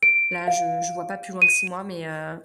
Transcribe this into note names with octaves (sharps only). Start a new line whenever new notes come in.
D7
F5
D#7